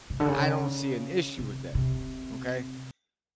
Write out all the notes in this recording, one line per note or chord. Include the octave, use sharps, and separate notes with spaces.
C3
D3
C#3
C3
C3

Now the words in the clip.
I don't see an issue with that. Okay?